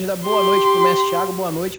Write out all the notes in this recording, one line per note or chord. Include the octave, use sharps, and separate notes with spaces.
G4 C6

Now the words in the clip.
de dar boa noite pro mestre Thiago, boa noite,